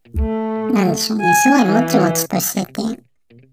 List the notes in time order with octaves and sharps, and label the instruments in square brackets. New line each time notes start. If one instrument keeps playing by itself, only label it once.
[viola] A3
G#5
E3